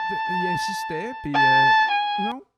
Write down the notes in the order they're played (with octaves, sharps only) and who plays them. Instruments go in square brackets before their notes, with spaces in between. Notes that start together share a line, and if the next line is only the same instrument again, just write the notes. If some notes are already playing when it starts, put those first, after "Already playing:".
Already playing: [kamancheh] A5
A5
G#5